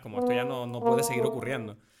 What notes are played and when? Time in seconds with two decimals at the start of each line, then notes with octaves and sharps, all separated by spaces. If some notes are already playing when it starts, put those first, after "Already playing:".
0.14 B3
0.82 A#3
1.16 A3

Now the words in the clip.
Como esto ya no, no puede seguir ocurriendo.